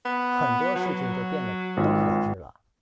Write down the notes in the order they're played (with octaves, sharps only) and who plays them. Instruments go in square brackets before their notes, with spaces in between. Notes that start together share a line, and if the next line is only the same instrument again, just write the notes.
[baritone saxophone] B3
F#3
[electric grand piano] G#1 F4